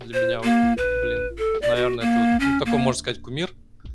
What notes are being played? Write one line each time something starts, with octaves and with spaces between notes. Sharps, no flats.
C5
A#3
B4
A4
D5
F#4
A#3
C#4
A#3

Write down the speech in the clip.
Для меня вот, блин, наверное, это вот, ну, такой, можно сказать, кумир.